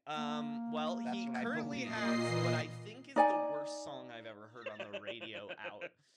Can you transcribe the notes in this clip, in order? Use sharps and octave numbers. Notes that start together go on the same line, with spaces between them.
A#3
A#2 D#5 C7
E3
D#4 D5 G#5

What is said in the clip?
Um. Well, That's he currently believe. has what I think is the worst song I've ever heard on the radio out.